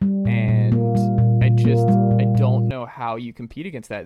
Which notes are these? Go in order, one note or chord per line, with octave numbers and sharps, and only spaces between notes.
G3
A#2
A#2
A#3
G3
A#2
A#2
A#3
G3
A#2
A#2